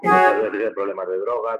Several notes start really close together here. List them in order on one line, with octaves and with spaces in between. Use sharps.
G#4 F#4 C#5